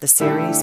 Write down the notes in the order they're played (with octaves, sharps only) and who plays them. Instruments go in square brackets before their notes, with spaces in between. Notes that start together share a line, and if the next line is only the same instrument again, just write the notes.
[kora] D3 A3 E4 G4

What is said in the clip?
the series